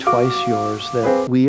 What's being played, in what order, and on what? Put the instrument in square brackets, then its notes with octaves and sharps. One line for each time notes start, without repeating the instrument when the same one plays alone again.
[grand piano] F#4 [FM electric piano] F5 D6
[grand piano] C4 G#4 B4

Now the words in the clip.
twice yours, that we